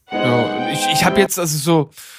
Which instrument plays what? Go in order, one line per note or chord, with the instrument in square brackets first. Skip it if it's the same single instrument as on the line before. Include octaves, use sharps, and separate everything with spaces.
[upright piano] G#3 B3 D#4 G#4 C5 [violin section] F#5
[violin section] G5
[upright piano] G3 C4 E4